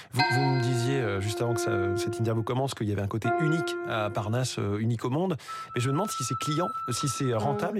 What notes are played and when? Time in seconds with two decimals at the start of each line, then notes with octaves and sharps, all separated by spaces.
0.19 F4 F#5 A#5 G6
1.27 F4
3.24 F4
5.47 E6
7.40 G#3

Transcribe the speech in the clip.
Vous, vous me disiez euh, juste avant que ça, cette interview commence qu'il y avait un côté unique à Parnasse, euh, unique au monde. Mais je me demande si c'est client, si c'est rentable.